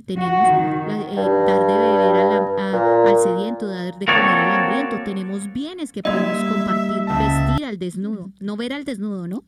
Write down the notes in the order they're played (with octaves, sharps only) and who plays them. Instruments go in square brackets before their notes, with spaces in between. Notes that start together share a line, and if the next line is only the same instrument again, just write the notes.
[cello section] F#4
D#3
[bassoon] G2
A#2
[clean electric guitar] A#3 C4 F#4 A4 C#5 D5
[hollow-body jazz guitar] G3 D#4 [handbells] A#3 D#5 [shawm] E5
[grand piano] C#2 A5 [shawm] E5